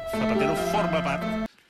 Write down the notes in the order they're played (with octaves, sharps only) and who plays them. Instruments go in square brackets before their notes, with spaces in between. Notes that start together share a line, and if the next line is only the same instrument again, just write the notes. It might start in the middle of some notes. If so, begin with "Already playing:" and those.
Already playing: [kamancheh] E5
[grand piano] A3 A4
G3 G4
F3 F4
F3 F4
A3 A4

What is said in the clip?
Zapatero forma part